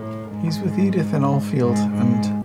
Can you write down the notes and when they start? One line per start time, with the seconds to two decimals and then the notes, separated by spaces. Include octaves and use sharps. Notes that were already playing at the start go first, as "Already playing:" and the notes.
Already playing: A2
0.29 G#2
1.62 G#2
1.92 G#2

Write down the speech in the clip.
He's with Edith and Alfield, and